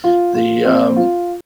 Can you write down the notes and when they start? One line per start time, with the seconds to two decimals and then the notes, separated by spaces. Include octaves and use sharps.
0.04 F4
0.34 F4
0.65 C4
0.96 F4